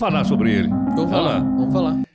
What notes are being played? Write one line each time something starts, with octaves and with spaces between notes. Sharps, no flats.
A#1 G#2 D#3 G3
G3 A#3
A#1 G#2
A#1 G#2 G#3 C4
A#3 C#4
A#1 G#2
C#2 C#3 G#3 C4
C#2 C#3